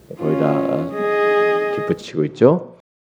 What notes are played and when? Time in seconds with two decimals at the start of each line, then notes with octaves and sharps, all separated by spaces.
0.20 C#4 F4
0.92 G#4 D#5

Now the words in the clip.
거기다 어, 뒷붙이고 있죠.